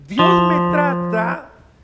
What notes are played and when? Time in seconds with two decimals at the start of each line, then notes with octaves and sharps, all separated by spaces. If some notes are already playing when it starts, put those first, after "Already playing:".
0.19 F3